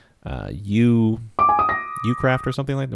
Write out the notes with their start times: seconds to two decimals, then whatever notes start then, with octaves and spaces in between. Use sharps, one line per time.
1.39 D6
1.49 G#5
1.59 D#6
1.69 A#6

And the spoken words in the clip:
uh, U U craft or something like that.